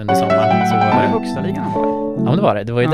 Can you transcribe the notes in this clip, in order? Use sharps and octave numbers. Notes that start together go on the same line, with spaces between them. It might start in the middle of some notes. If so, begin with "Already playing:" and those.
F#3 C#4 G4 C#5 F#5
E5
F#5
A2 F#3 A3 G5
F#5
F#5
G5
G3 B3 E4 A5
A2 E3 G3
A3 D4 A4 C#5
C#3 F#3 A3 E4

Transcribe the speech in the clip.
under sommaren. Så, Var det eh, högsta ligan han var i? Ja men det var det, det var ju Ja.